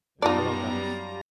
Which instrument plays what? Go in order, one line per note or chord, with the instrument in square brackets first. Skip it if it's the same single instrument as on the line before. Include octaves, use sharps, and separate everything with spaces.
[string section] F#2 G3 A#5 [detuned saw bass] B3 [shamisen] D#4 D5 [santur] F4 A5